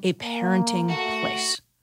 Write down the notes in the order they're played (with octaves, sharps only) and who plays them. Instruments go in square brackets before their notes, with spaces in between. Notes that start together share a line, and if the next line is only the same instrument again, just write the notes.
[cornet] A#3
[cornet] A3 [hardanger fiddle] F#4